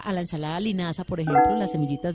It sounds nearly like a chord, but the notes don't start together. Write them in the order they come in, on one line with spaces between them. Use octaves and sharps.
C#4 A4 B4 F#5 D#4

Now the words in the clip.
a la ensalada linaza, por ejemplo, las semillitas